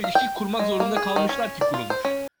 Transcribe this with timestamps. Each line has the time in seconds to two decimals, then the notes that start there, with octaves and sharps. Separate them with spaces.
0.04 F5
0.15 G5
0.59 G#3
0.80 A#3
0.96 G#4
1.16 D#3
1.29 C#4
1.61 D5
1.74 F4
1.90 C5
2.05 C#4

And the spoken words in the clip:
ilişkiyi kurmak zorunda kalmışlar ki kurulmuş.